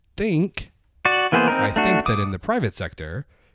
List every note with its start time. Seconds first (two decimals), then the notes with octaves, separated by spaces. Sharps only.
1.05 F#4 D5
1.32 E3 A#3 B3 G#4 C5
1.48 C4 D#4 A#4
1.76 A3 D4 F#4
2.06 D6 D#6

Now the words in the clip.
think I think that in the private sector,